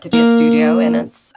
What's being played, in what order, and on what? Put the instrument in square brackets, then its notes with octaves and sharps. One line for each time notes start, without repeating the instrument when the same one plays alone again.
[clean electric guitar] A#3